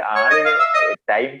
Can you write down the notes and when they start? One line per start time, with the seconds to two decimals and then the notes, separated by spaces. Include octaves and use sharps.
0.16 C#5
0.31 D#5
0.45 F5
0.59 E5
0.74 D#5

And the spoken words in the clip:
ആൾ ടൈം